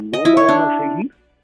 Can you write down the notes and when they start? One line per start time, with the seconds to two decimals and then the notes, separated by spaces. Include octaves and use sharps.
0.13 D#5
0.25 E4
0.37 C#5
0.49 D4